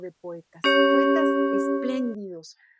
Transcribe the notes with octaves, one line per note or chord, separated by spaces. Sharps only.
C#4 G4 C#5